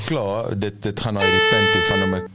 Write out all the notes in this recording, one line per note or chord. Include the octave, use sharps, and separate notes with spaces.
A4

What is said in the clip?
klaar dit dit gaan na hierdie punt toe van om 'n